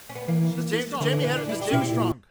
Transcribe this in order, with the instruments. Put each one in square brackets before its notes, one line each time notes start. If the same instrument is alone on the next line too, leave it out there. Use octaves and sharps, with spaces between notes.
[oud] C#4
B3
[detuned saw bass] E3 [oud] A#3
[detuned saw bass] D3 [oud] E3
[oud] E3
E3
D4
E4
G4
[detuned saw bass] B2 [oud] E4
[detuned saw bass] A#2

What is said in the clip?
She's the too Jamie, strong. Jamie Hayter, She's the too Jamie, strong.